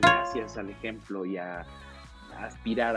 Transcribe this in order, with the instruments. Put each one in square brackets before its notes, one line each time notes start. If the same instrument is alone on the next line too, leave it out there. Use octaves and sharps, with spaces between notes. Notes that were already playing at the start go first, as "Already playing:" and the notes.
[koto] F4 C#5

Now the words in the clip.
gracias al ejemplo y a, a aspirar